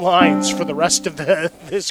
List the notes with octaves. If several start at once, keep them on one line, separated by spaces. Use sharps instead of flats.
G3 C4 D4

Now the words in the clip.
lines for the rest of the this